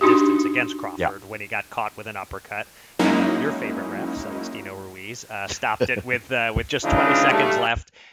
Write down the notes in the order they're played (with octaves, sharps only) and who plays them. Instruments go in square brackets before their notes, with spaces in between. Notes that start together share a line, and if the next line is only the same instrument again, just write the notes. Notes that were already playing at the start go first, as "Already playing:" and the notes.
[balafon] D4 D#4 F#4 G4
[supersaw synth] F#3 G#3 A#3 C#4 D#4 E4
[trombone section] C#3 E3 G#3 D4 D#4 F4
G3 A3